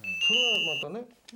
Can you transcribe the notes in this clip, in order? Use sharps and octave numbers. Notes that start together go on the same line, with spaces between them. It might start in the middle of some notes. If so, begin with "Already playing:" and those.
E7
F7
F#7
F7